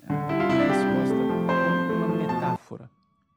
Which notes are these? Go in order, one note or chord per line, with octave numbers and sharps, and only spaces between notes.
D3
G3 E4
F4
C3 E4
D4
G3 G4
C3
A3
F3
C4 C5
F3
A3
F3
B2 A5